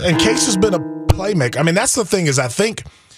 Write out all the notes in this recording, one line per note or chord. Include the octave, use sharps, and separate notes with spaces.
D#3 E3 C5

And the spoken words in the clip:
And Case has been a playmaker. I mean, that's the thing is I think